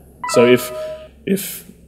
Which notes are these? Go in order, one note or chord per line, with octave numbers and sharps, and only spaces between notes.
B5
E6
D#5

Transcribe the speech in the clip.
So if, if